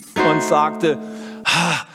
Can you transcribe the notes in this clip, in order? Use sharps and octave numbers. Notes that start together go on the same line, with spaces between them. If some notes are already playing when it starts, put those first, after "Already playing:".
A3 D#4 F#4 C5